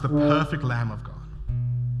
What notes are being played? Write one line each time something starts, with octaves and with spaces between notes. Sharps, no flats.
D3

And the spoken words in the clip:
the perfect Lamb of God.